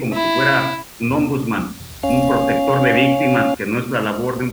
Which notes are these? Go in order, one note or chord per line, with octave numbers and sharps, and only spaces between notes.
E4
C#4 F5